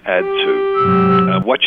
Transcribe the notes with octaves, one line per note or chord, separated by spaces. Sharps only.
G4
G#2 C3 F#3 E6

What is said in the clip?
add to. Uh, what